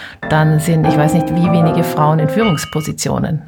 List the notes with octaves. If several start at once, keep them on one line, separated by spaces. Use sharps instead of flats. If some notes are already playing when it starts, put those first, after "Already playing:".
F1 A6
C#2 D#3 E3 C4 G5 G#5
A2 D5 D6
B2 E3 C4 F4
C4
D#6 C#7 F7 F#7